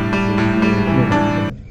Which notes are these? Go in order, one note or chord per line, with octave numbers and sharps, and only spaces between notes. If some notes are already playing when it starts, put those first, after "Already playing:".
Already playing: A2 G3 D4
G3
A2
G3
E3
E3 D4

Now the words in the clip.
There is no. No, um, right.